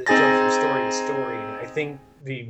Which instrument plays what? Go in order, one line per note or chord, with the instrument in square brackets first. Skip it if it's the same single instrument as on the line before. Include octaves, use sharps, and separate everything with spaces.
[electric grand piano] C4 D#4 G#4 G#5 A6 A#6